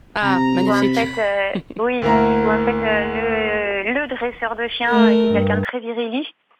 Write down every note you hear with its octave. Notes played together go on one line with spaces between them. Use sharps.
C3 A#5
B5
D2 A#3 E4 A#5
A3 A#4
G2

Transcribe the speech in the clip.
Ah, magnifique. Où en fait, euh, oui, où en fait le, le dresseur de chiens était quelqu'un de très viriliste